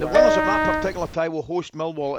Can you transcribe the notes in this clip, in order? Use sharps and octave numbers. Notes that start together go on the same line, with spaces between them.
D#4 D5 D#5